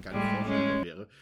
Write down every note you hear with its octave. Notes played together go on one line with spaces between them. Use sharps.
A2 G3 G#3
G#3 C#4